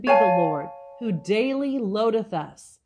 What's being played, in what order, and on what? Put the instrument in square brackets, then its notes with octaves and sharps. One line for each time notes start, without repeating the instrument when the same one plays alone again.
[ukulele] C#5 F5 G#5 A5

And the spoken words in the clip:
be the Lord who daily loadeth us